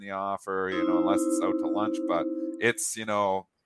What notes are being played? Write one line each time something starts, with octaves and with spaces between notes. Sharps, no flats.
C4 D#4 E4 C5